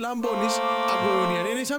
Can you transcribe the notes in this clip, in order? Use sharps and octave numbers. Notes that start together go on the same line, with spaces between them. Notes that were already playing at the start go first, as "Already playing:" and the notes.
A3 A#3 C5 D6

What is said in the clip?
lambones a huevonear en esa